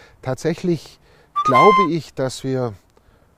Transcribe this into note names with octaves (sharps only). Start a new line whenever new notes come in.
D6
D#6
C6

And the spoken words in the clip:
Tatsächlich glaube ich, dass wir